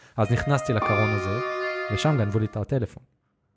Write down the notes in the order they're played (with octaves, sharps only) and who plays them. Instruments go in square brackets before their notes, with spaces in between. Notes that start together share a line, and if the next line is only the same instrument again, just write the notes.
[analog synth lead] D#5 [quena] F5
[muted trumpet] F4 [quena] F#4 [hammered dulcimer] D6